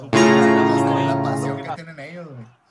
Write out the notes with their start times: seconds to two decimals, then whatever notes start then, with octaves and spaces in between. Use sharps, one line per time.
0.13 A2 C#3 F4 A#5